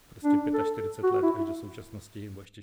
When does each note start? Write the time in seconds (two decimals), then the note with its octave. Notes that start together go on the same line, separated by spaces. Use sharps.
0.24 D4
0.53 A4
1.03 F#4
1.23 E4